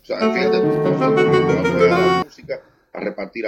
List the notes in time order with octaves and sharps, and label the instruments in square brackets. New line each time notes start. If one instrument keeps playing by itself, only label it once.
[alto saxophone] A3 [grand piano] F#4
[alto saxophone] F#3
[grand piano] A3
[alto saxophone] F#3
[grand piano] D#3
[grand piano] C#3 [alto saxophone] F#3
[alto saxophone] C4
[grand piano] A3
[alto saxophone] F#4
[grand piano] F2
[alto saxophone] F#4
[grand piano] C#3 [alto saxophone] A#4
[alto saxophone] A#4
[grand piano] F3
[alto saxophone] A4
[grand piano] C4 [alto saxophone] F4
[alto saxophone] F#4